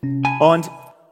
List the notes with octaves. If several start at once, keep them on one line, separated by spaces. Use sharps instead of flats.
C3 C#4
G#5 A5 B5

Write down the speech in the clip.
Und